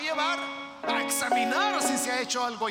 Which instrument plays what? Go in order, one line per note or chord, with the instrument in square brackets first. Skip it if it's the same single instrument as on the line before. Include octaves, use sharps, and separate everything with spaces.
[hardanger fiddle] C#4 C#6
[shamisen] D#3 A#3 [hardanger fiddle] C#4 C#6
[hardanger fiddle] C#4 F#4 [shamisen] F#5
[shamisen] B3 D4